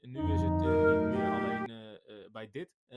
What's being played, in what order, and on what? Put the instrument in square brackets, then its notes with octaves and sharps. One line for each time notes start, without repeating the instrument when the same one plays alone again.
[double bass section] G1 F2 E3 [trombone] D#4
[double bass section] F#3 A3 [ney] A#4
[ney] G4